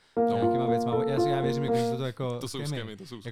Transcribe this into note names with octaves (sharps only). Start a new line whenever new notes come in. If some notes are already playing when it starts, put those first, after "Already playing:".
A#3
F4
A#3
A4
F4
A#3
A#3